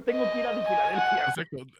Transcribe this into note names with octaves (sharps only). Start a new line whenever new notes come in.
D#5
G#5
F#5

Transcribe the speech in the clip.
y tengo que ir a de Filadelfia. Exacto.